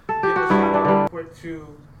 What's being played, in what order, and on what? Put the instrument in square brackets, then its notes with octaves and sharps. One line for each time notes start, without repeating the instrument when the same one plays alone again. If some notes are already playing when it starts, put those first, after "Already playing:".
Already playing: [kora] B4
A4
G4
F#4
G2 E4
D4
D3 G3